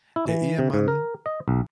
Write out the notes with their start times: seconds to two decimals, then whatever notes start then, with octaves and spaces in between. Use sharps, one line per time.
0.16 E4
0.28 E3
0.59 C3
0.74 G#2
0.88 A#4
1.26 D#5
1.48 B1